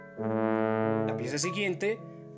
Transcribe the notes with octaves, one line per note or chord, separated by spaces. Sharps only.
A2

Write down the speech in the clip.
La pieza siguiente,